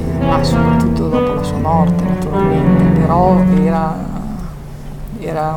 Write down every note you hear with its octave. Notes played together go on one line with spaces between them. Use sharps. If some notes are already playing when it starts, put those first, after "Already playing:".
Already playing: E2 C3 E3
C#4
A#3
F#2 D3 B3
F3
F#3
D#2 C#3 E3 G3
F#3
F#3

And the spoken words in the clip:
ma soprattutto dopo la sua morte naturalmente, però era, era,